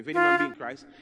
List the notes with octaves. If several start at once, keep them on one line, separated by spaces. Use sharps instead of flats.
F4
F4